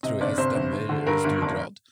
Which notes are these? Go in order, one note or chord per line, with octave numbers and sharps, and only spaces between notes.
C3 D#5
G1 D5
C3 C5
G1
G1
D3
G2 A#4
G1
F1